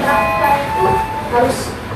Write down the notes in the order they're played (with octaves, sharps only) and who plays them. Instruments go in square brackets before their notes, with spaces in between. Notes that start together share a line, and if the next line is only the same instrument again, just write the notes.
[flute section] E5 G#5 C6
A5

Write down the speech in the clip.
praktiknya itu harus